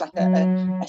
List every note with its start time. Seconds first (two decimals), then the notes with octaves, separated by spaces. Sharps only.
0.16 F#3